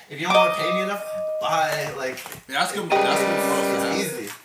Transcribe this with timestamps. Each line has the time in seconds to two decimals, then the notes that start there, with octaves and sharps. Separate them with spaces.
0.30 D#5 D6
2.92 G3 G#3 C#4 G4 A#4 B4 D#5